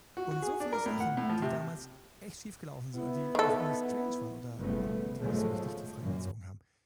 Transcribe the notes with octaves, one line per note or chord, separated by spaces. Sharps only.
F#4
F#4
G#4
D4
A#4
A2
F#5
A2
F3
C3
B3 E4
D#3 A4
F#1 B1 F3 G3 A3 B3
G#2 C#3 F3 F#3 G#3 A3
F3
F#2 A#2 A#3